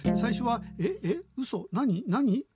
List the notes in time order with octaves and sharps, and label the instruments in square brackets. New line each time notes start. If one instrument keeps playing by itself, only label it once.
[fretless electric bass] C2 F3 G#3